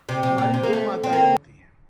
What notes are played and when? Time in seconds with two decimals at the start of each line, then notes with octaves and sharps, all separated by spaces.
0.09 C3
0.23 C3
0.38 A#2
0.54 C3
0.63 A#3
0.73 A3
1.04 C4
1.13 A#3